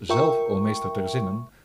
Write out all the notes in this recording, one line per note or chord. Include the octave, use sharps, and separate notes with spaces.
F4 A#4 E5 G5 C#6